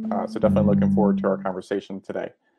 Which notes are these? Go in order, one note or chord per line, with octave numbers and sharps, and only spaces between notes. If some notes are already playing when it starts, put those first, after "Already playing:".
Already playing: A3
F#1 F#2 D3 G3